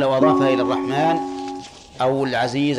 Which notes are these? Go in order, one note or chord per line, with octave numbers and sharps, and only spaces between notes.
C#4 F#4 C#6